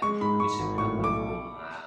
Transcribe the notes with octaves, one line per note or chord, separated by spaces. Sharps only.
G#3 C#6
G#2 B5
G#2 C#6
G#1
A2 C#6
B1
D6